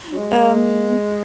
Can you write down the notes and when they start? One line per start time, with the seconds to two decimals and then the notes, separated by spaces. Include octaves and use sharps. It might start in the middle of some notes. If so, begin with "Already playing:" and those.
0.12 F#3
0.17 G#3